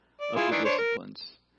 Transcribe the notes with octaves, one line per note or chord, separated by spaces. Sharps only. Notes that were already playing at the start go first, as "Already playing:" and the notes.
D5
E4 F4 G#4
D#3 E3 D4
D4 C5 C#5
A#4